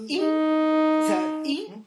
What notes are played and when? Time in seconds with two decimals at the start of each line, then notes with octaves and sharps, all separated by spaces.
0.20 D#4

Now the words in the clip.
Y, y